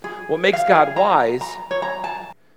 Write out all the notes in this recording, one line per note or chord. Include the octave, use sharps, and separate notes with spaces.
G#4
F5
G#4
A#5
A#5
C#5
A#5
A5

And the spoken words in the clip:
What makes God wise